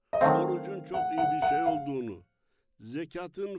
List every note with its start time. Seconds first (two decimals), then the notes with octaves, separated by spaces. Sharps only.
0.13 D#5
0.21 D#3 F#3 A3 C4 F5
0.94 F#5
1.18 F#5
1.42 F#5
1.66 F5